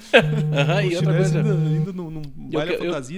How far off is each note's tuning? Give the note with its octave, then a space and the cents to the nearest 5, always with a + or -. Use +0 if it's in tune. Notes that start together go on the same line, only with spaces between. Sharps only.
D#3 -40
D#3 -10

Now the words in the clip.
Aham, Como e outra coisa... indo, indo num, num o, baile que, à fantasia.